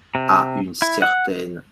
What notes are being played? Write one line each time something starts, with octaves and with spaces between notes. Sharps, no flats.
C3
E4
F#5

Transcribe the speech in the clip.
à une certaine